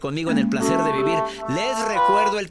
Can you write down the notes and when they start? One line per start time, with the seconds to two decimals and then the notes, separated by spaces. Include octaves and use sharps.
0.27 G#3 A#3 C#4
0.60 A3 C#4 F#4 A4
0.98 G4
1.38 A3
1.92 G3 F4 B4